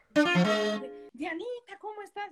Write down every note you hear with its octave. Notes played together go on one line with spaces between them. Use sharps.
D4
F4
F3
G#3